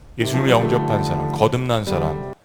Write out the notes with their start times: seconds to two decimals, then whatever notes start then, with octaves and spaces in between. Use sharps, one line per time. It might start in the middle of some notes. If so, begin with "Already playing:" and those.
0.19 C3 D#3
0.34 F3
0.47 D3 G3
0.61 A3
1.87 D3 G3
2.15 C3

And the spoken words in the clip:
예수님을 영접한 사람, 거듭난 사람,